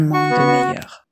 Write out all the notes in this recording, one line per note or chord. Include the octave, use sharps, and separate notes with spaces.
F#4 C#6
B3
C#6
F#4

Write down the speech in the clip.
monde meilleur.